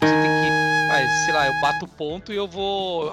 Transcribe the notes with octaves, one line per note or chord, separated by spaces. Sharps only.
D#3 G#5
G#5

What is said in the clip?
Porque você tem que, vai, sei lá, eu bato o ponto e eu vou.